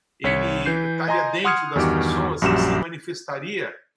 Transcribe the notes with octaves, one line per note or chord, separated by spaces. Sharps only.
C2 C#5 B6 C#7
E3 G6 C7
D#5 G#5 A#5 C6 G#6
F#5 C6 D#6 F6 G#6 C#7
E2 G2 D#3 F#4 G4 D6
A#1 F#2 G3 F#4 G4 E7